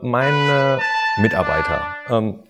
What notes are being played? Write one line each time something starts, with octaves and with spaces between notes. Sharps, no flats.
B4
A5
D4